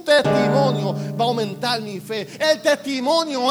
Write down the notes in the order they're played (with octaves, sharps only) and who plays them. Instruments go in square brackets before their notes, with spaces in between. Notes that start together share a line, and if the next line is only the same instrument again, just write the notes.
[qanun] D3 G3 G#3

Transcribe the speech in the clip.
testimonio va a aumentar mi fe. El testimonio